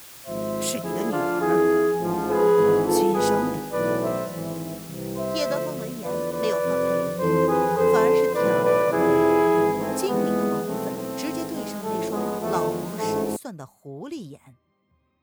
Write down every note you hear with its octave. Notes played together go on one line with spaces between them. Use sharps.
G#1 G#2 F3 C5 E5
D2 D3 F3 E4 G#4
D4 F4
F2 E3 E4 G#4
A1 G#2 F3
G#4 B4
G#1 G#2 E3
F4 A4
G#1 G#2 E3 G#4 B4
B1 A2 E3 B4 D5
C5 E5
G#1 G#2 E3
C2 C3 E3
C5 E5
D2 D3 F3
E2 D3 F3 B4 D5
B4 D5
F2 C3 F3
F2 E3 A4 C5
G#4 B4
F2 D3 F3 A4 C5
B1 A2 E3 B4 D5
B4 D5
F2 C3 E3 E4 G#4
G#1 G#2 E3
A3 C4
F2 E3 G#3 B3
B1 A2 E3 A3 C4
A3 C4
G#1 G#2 E3
G#3
A1 A2 F3 A3
G#3 B3
E2 D3 F3 A3
G#3
A1 G#2 F3 A3